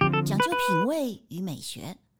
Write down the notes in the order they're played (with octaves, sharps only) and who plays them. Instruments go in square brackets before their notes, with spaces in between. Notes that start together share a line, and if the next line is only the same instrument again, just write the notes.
[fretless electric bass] D3 F3 C4 [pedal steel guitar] G4
[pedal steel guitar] A4
B4
B4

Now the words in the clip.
讲究品味与美学。